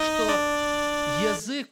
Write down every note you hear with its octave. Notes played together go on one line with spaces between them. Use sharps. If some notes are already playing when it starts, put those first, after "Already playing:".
Already playing: D#4 D#5
D4 D5